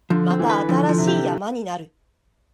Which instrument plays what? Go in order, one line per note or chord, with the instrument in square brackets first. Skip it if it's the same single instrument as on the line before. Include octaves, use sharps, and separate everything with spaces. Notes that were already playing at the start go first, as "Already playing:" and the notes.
[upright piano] D3 [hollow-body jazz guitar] F3
[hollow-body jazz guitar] C4
[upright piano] E3
[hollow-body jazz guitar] B4
[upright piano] D3 [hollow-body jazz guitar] F3
[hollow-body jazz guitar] F3
[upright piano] C3
[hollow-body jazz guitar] G4